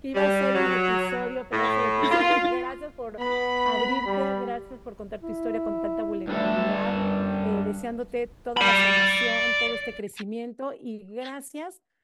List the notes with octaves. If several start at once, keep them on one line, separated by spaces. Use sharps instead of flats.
G3
F#3
A2
F4
B3 B5
G3
E4
G2 A3 D4 A4
F#2
D5 B5